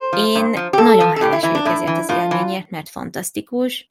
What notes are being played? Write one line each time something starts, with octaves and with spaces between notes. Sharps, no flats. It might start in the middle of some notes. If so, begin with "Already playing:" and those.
Already playing: C5
F3
G2
F3
G4
G2 A4
F3
A4
A2 G4
E4
E3 E4
D4
A2 E4
E3
A2 F4
E3